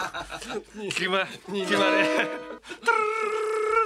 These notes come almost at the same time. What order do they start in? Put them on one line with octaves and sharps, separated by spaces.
E5 D#4 D#5 B4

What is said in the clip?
決ま決まれ。